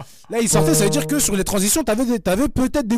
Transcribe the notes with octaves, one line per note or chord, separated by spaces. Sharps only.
D#3